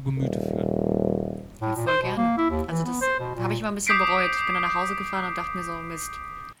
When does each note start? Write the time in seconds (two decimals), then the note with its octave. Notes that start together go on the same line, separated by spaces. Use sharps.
0.17 D#1
1.61 A2
1.76 A#2
1.87 C5
2.02 B2
2.17 A#3
2.38 E4
2.50 D#2
2.69 E3
2.85 B3
3.01 C5
3.20 B2
3.35 A#2
3.87 D6 D#6 G6 B6 C7 D7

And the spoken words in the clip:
Gemüte führen. Ja, voll gerne. Also das habe ich mal ein bisschen bereut. Ich bin dann nach Hause gefahren und dachte mir so, Mist.